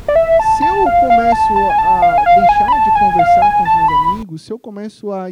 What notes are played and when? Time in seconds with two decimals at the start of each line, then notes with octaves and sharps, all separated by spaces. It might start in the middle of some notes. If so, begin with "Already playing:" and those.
0.08 D5
0.16 E5
0.39 A5
0.62 A5
0.86 F5
1.10 F5
1.32 A5
1.56 A5
1.70 G#5
1.79 A5
2.02 F5
2.18 G#5
2.26 F5
2.49 G#5
2.68 B5
2.72 A5
2.95 G#5
3.19 F5
3.42 G#5
3.65 A5
3.88 B5